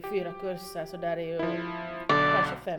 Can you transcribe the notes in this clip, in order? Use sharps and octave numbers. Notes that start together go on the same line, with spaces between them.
G4
F3 E4
B1 D3 D5